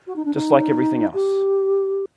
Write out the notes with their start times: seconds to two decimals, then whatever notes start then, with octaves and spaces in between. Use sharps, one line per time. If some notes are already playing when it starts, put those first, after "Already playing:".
0.07 F#4
0.16 D#4
0.25 D4
0.34 D#4
1.13 G4